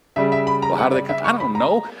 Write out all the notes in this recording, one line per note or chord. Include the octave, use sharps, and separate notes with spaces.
C#3 G3 E5
E5
B5
A#5
F#5
D5
E5
C#6
B5
A#5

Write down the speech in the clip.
Well, how do they come? I don't know.